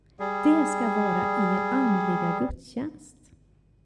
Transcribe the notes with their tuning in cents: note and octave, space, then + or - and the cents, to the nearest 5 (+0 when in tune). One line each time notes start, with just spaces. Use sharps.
G3 +0 G#4 +0